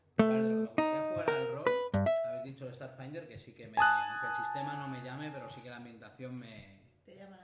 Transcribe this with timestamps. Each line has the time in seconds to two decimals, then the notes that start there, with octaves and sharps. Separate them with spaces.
0.19 A3
0.78 D#4
1.28 A#4
1.67 B4
1.94 G2
2.06 E5
3.77 G#5 A5 D#6 F#6